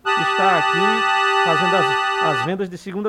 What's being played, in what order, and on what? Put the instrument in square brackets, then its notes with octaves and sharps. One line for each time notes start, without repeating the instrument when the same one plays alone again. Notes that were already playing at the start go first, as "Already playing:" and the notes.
[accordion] G4 A5 D#6 F#6